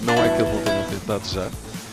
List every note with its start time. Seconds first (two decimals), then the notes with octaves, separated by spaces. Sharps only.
0.08 D4
0.16 G2 E3 B3 E4 F#4
0.66 E4